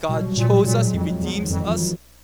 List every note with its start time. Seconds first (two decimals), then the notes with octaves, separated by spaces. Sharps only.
0.09 B2 G3
0.20 F#3
0.32 G3
0.37 A#2
0.52 F#3
0.64 A#2 G#3
0.74 G3
0.84 F#3
0.93 F2 F3
1.21 E2
1.44 D#3
1.50 F2
1.55 E3
1.67 F3
1.78 F#3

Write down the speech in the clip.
God chose us, He redeems us,